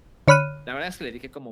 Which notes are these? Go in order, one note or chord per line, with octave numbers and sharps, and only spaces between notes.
D3 C#5 B5 F6 F#6 D#7